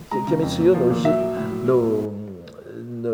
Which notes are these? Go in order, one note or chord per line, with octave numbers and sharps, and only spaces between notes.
G#3 A#5
C#3
F2
A#2
F3
A#2
F#3 E5
F#3
A2
F#3
F#3
B2